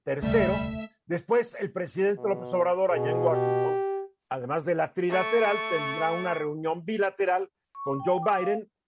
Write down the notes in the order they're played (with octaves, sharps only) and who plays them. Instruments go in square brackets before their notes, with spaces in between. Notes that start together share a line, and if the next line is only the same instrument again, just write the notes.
[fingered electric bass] E1 D2 C#3 [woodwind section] G3 [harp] A3 [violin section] E5
[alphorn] B2
[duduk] B2 [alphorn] G#4
[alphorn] G4
[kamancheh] A3 C#6
[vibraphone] C#6
G5
D6
F5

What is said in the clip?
tercero. Después, el presidente López Obrador allá en Washington además de la trilateral, tendrá una reunión bilateral con Joe Biden